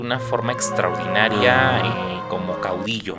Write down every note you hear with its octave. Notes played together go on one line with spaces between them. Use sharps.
A#2 C5
C#5
G#3
F#5
A#2 F#5
F5
G#3
F5
D#5
A#4
D#3 C5
C5
G#3
C#5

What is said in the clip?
una forma extraordinaria eh, como caudillo,